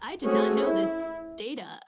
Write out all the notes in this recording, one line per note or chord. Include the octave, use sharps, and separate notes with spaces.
A3 C4 C#4 F#4 G#4 C#5
E4